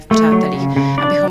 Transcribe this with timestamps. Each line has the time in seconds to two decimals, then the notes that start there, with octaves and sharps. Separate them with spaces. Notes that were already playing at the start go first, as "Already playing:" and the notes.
0.11 A3
0.32 F#3
0.54 C#3
0.76 C#3
0.98 D4 D5